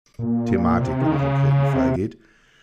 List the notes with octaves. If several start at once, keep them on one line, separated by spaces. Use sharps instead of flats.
A#2
C3
D#3
C#3
C3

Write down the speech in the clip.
Thematik im konkreten Fall geht.